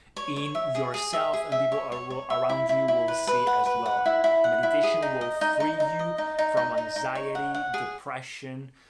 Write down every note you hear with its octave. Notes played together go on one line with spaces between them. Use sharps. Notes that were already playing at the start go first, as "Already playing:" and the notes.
C#5
C#5
E5
G#4
G#4
E5
G#4
E5
C#5
C#5
C#5
E5
E4
E4
E4
B4
B4
F#5
B4
F#5
E4
E4
F#5
E4
G#4
D#4
D#5
D#4
D#4
D#4
D#5
D#4
D#4
D#4
D#4
D#4
C#5
F#5
F#5
G#4